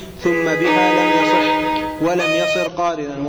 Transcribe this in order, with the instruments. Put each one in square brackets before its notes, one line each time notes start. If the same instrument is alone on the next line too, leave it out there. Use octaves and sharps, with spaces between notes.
[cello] G#4 B4
[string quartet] D#4
D#5